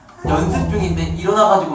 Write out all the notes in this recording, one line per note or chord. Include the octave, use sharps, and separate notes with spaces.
F#1 D#2 E3 F3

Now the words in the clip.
연습 중인데 일어나가지고